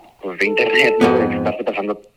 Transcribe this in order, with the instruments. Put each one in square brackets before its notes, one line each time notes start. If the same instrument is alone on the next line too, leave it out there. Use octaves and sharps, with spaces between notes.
[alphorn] A4
[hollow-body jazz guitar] F2 G#2 B3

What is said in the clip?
pues de internet, ¿no? De estarse pasando